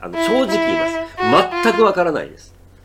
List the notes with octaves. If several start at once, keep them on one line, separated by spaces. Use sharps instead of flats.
E4
E4
F#4
F4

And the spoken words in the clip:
あの、正直言います。全くわからないです。